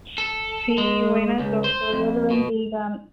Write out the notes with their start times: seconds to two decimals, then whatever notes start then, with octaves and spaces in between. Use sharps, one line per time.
0.18 A4
0.78 G#3
1.39 C#2
1.64 C5
1.93 F2
2.30 B2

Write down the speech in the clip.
Sí, buenas, doctor. Dios le bendiga.